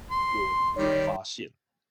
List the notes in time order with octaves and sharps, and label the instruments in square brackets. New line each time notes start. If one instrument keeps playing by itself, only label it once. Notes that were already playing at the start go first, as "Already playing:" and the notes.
[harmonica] C6
[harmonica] D#3 G3 [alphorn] C#5